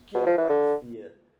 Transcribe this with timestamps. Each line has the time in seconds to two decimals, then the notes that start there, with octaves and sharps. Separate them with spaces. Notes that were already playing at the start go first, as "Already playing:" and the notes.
0.15 B2
0.26 F3
0.38 E3
0.49 D3